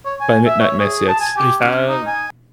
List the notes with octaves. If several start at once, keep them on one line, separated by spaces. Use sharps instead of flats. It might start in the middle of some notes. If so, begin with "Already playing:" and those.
C#5
G#5
E5
C#5
G#4
A5
G#5
G4
C#4
D#4
G#5